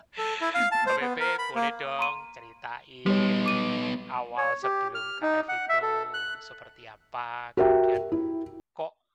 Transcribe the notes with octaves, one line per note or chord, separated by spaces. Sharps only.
A4
E4
F5
A5
C5
B3
A#4
B5
A#3
A#5 C6 D#7
G3 B3 D#4 G4 C#5
D6 D#7
C#5
G4
F6
D#4
F#5
E5
A4
F#6
F#4 G4 A#4 E5 G5
E4